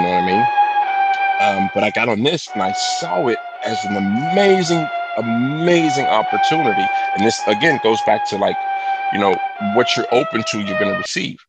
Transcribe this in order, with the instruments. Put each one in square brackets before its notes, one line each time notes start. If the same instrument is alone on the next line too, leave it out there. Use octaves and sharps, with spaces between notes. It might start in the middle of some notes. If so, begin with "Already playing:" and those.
Already playing: [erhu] G#5
G#5
G5
F#5
F5
F#5
F#5
F5
F5
F#5
G5
G#5
G#5
G5
F5
E5
D#5